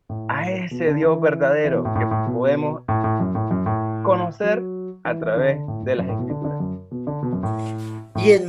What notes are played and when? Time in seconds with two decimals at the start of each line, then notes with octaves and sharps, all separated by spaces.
0.09 A2
0.71 B2
0.87 D3
1.02 E3
1.64 E3
1.75 B2
1.85 A2
1.95 A2
2.11 A2
2.26 B2
2.88 A2
3.04 A2
3.20 F#2
3.35 A2
3.51 F#2
3.66 A2
4.44 F#3
5.05 E3
5.21 E3
5.37 D3
5.52 D3
5.68 A2
5.83 A2
5.98 F#2
6.09 A2
6.19 B2
6.30 D3
6.45 D3
6.60 F#2
6.91 B2
7.07 D3
7.23 B2
7.33 F#2
7.43 A2
8.15 A2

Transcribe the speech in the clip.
a ese Dios verdadero que podemos conocer a través de las escrituras. Y en